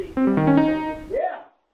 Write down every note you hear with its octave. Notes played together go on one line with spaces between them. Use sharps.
C4
G3
D#3
C#4
D#4